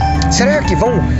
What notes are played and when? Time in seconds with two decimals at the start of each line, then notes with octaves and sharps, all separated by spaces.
0.01 G5
0.15 E2
0.38 G3
0.53 C3
0.65 A5
0.86 E2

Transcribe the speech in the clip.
Será que vão?